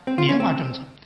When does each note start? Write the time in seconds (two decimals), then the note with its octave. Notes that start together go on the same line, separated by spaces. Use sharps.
0.07 C4
0.18 F4
0.29 C#4
0.40 C4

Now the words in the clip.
棉花政策，